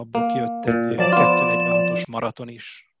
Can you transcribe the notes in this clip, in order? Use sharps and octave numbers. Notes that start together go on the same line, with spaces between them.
A#3
A#2
F3 F#3 D5 E7
B3 F4